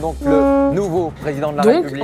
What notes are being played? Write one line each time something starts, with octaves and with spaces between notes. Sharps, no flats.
C#4